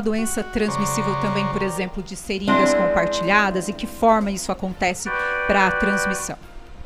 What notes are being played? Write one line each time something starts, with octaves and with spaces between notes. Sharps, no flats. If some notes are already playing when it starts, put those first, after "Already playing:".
F#4
C#3 F#3 C5 D5 A#5 C#6
A#4 D5 G5
G#3 B3 C4 D4 E4
F#4 B4 D5 G5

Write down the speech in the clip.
doença transmissível também, por exemplo, de seringas compartilhadas? E que forma isso acontece para a transmissão?